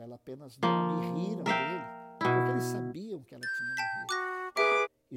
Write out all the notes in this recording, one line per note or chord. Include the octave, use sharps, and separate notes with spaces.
F3 A#3
A#4 E5 F5 G5
B2 E4
G6 A6
G5 A5 B6
F#4 D6 F#6 A#6
G#4 B4 E5 D6